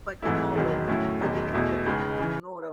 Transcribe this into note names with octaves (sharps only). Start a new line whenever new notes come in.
G#1 G#2 E3 A3 E4
E1 E2 D#3 F#3
A2 F#3 A3 C#4 E4
E1 E2 D#3 F#3
E2 B2 A3 E4
C#2 C#3 G#3 D#4
C#3 E3